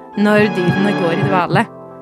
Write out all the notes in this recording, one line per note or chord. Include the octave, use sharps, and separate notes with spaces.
D3 F#3 A#3 D4 G#5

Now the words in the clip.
når dyrene går i dvale,